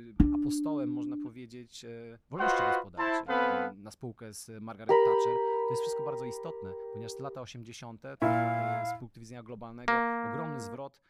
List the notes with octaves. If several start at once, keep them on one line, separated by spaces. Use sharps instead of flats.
D4
F4 F#4 B4 C5 D#5 F#5
E4 C5 A5
B3 C4 A4 B4 F5
G4 A#4 B5
A#2 E4 F5
A#3